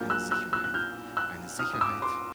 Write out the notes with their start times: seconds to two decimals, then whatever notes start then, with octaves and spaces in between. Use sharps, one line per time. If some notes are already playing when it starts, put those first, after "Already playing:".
Already playing: A#1 A#2 F#3 A#3 F6 G6
0.10 E6 F#6
0.31 E6 F#6
0.53 E6 F#6
0.64 F#6
0.74 F6 G6
1.17 E6 F#6
1.59 D#6 F6
1.74 D#6
1.81 D6 E6
2.02 C6 D6